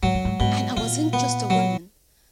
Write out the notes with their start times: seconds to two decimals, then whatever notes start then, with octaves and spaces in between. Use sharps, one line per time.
0.03 G#2 F#3
0.14 F#2
0.25 G#2
0.40 G#2 B2
0.77 A#2 F4
1.13 B3
1.50 F#3